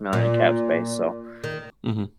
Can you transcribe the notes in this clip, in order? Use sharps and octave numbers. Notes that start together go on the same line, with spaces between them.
A#2
D#3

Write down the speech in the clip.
million in cap space. So, Mhm.